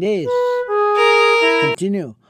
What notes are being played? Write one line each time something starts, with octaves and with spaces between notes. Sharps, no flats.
B4
G#4
A#4
E4